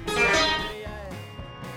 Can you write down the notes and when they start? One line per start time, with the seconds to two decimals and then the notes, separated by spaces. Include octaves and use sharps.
0.08 G#4
0.16 A#3
0.25 G3
0.33 D#4